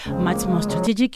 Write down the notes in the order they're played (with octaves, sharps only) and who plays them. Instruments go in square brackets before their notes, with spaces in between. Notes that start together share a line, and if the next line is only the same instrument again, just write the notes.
[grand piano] C#2 C#3 F3 [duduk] C4
[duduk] A#3
G#3
[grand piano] C#3 F3 [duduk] F#3